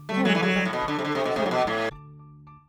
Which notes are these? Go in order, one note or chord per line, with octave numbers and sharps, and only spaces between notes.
A3
F#3
E3
F#3
A2
B2
D3
C3
D3
C3
B2
C3
A2
B2
A2